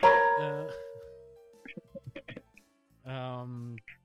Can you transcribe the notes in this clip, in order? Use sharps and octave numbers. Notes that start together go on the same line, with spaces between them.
A#4 C#5 A#5 B5